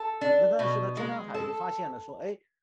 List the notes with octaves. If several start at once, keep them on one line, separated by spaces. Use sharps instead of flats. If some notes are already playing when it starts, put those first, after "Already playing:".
Already playing: A4
D4
B2
G#3
A4